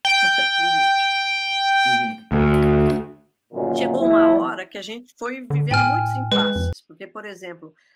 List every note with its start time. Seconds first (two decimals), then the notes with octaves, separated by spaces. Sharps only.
0.05 G5
2.32 D2
3.53 G1 F#2 A#2 D#3
4.00 E3 F#3 G#3 A#3 E4
5.50 D3
5.71 A2 G5 G#5 F6
6.32 G#3 B4
6.56 F2